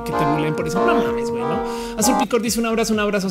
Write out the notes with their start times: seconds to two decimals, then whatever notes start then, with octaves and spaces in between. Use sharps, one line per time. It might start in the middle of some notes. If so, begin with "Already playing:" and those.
Already playing: A#3
0.11 D4 F4 G#4 C5
0.75 A3 A#3 D4 F4
1.38 B3 E4 G4
2.02 G#3 D4 G4 C5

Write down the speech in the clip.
que te bulen por eso. No mames, güey, no? Azul Picor dice un abrazo, un abrazo.